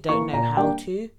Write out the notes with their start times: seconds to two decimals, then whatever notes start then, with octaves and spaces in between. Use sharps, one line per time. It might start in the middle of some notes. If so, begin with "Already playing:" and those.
0.09 E3 A#3 E4 C#6
0.33 A#2 A#5
0.57 G3 A#3 D4 G5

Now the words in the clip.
don't know how to.